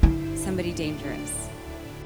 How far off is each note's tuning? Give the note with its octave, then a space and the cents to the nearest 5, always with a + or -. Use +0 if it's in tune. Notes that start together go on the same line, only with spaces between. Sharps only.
D3 +0 E4 -15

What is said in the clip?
somebody dangerous.